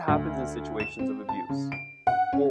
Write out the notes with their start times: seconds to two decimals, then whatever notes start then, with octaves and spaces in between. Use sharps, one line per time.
0.08 D2
0.80 E7
0.99 C4
1.29 A5
1.49 C#3
1.72 D7
2.07 F#5
2.33 C#4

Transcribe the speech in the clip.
happens in situations of abuse? Or